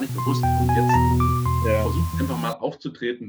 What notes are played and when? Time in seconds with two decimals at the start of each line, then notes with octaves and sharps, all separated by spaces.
0.09 B2
0.18 C6
0.27 B2
0.43 E2 G5
0.60 B2
0.69 G#5
0.77 B2
0.89 A5
0.94 E2 A#5
1.11 B2
1.20 D6
1.29 B2
1.46 E2 C6
1.63 B2
1.79 E2
1.96 F2
2.13 E3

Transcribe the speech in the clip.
nicht bewusst. Und jetzt ja. versucht einfach mal aufzutreten,